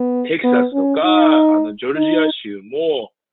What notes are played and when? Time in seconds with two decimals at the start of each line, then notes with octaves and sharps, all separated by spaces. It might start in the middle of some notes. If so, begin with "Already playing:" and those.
Already playing: B3
0.44 B3
0.73 C#4
1.05 D#4
1.96 D#4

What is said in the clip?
テキサスとか、あの、ジョージア州も、